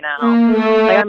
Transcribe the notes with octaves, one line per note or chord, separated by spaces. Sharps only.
A#3
A3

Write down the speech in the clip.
now. Like I'm